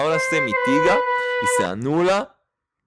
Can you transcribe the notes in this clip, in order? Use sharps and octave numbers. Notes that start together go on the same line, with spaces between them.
C5
C5
B4
B4